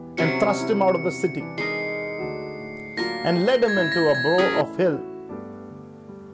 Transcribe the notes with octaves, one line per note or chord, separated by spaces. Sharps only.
C3 F#3 C#4 C#7
G#3 D#4 A#4 C7
A#3 F4 A#4 A#6
G#6
A#6
G#6
F#3 C#4 G#4 D#6